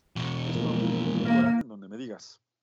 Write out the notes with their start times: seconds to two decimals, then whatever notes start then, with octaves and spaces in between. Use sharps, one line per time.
0.16 E2 B2 C#6
0.55 G#2 F3 A#3
1.25 A#3 F5